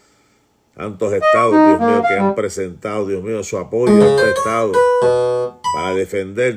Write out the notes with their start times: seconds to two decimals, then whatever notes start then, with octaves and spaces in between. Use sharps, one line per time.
1.22 D#5
1.35 C#6
1.51 D#4
1.80 A#3
2.03 F5
2.18 G3
3.87 G#3
4.01 C#3
4.18 C5
4.36 C#5
4.74 B4
5.02 B2
5.64 B5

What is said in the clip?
Tantos estados, Dios mío, que han presentado, Dios mío, su apoyo a este estado para defender,